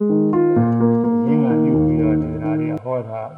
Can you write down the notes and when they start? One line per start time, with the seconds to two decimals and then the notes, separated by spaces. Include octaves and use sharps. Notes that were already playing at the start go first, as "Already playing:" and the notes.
Already playing: G#3
0.09 D#3
0.33 F4
0.56 A#2
0.80 A#3
1.04 A#3
1.27 A#3
1.50 D#3
1.73 D#2
1.97 D#3
2.21 D#3
2.44 D#3